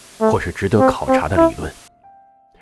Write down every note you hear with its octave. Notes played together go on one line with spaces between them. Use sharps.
A3
C4
C4
E4